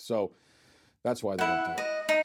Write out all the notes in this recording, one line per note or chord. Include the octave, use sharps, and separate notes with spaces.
E4 F#5
D#5
D#4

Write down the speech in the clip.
So that's why they don't do it.